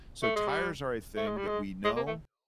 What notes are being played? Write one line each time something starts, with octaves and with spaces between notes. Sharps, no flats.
A3
G#3
G3
A3
G#3
G3
G#3
G#3
A#3
A3